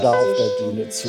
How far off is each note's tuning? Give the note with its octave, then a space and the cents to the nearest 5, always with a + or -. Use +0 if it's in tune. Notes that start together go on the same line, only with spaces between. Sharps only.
B4 +30